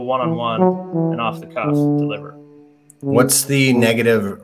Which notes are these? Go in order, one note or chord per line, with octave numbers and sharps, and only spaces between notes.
E3
F#3
E3
D3
C#3
B2